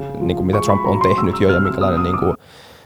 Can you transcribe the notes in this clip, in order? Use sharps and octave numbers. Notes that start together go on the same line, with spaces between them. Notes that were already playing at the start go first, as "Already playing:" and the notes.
Already playing: C#3
F3
G#3 C#6
B5
B1 A#5
C6
G#3 E6
E6
C3 F6
E6
B3 D#6
D#6
D6